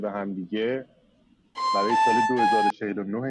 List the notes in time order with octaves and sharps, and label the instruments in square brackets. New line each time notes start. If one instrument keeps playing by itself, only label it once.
[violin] C6
A5
G#5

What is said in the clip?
به هم دیگه برای سال 2049